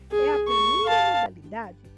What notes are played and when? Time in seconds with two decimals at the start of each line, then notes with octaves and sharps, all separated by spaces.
0.11 G#4
0.48 C#6
0.86 F5 A5